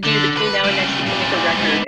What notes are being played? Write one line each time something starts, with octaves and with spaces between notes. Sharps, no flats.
D3
B4
C#3 G3
A#2 G3
G#2 B3